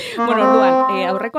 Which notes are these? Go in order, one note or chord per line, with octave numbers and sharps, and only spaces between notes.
A#3
A3
C4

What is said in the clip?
Bueno, orduan, e, aurreko